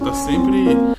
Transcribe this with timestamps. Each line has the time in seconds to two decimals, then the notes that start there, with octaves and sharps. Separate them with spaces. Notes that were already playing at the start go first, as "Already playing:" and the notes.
0.01 C#4
0.33 C4
0.66 A#3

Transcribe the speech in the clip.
É. Tá sempre.